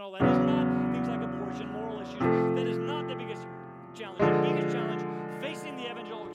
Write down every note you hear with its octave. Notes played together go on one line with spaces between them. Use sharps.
E2 C#3 F#3 B3
C3 F3 A3
D3 F3 G#3